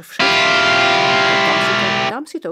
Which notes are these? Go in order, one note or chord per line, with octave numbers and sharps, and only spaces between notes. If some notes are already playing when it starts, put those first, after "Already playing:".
E4 F4 G4